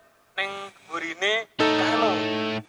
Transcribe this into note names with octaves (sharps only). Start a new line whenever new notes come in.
A2 A3 D#4 A4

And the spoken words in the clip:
ning burine kae lho